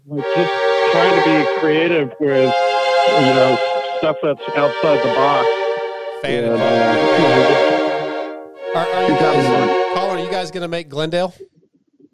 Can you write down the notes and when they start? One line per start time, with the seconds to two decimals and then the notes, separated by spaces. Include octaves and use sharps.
0.22 G4 A#4 C#5
2.32 G#4 C5 F5
4.42 G4 A#4 D5
6.52 D#4 G4 A#4 C#5 F5
8.62 F#4 A#4 C#5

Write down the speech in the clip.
Like just trying to be creative with, you know, stuff that's outside the box. fan And, uh, involvement. you Yeah. Are, are you Just guys, fun. Colin? Are you guys going to make Glendale?